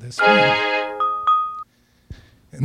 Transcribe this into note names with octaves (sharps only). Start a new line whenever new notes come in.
D#4 G#4 C5 G#5 F6
D#6
D#6